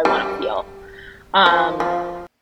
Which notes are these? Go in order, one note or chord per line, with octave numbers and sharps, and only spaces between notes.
G3
F3
F3